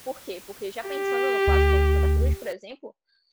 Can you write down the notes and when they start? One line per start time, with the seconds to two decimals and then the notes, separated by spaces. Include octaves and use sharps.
0.88 G4
1.47 D2